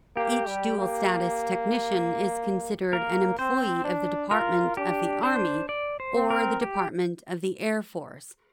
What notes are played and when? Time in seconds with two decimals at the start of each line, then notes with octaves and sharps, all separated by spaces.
0.16 A#3 G4
0.48 G3
0.79 A#3
2.93 A#3 A#4
3.39 C4 C5
3.85 D4
4.31 F4 A#4
4.77 D4 G4
5.23 D4 C5
5.69 D5
6.00 C5
6.15 C4
6.30 A#4
6.61 G4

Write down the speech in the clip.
each dual status technician is considered an employee of the Department of the Army or the Department of the Air Force,